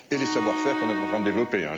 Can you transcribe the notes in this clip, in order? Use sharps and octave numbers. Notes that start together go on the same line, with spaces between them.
D#4 F#4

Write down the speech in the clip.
et les savoir-faire qu'on est en train de développer. Hein.